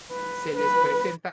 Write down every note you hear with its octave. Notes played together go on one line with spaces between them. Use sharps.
B4
B4